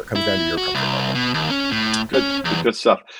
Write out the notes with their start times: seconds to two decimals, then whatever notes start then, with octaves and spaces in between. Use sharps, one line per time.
0.15 E4
0.58 F#4
0.75 C2
1.15 B2
1.34 D#2
1.50 C#4
1.71 A2
2.14 C#4
2.45 E2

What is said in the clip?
It comes down to your comfort level. Good, good, good stuff.